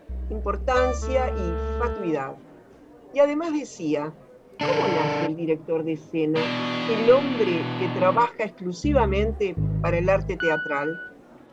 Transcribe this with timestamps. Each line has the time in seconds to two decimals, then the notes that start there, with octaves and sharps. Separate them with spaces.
0.09 B1
0.76 C#2 D5
1.02 A3
4.61 D4 A4 A#4
6.37 B2 E3 D4
8.84 C#2
9.57 G#1
10.40 F#6